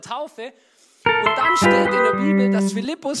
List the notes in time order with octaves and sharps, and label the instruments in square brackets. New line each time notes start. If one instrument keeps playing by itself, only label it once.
[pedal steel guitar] A4 A#4
A4 E5 C6
B5 C6 E6
G3 G#3 F4 G4 B4
G4 B4 C6 D#6
G3